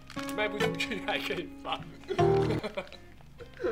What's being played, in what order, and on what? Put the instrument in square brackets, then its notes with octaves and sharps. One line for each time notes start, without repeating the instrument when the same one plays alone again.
[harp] C#4
[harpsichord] A4 B4 F#5
[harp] D#1 [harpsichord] F4 [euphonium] G4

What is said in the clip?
你卖不出去还可以放。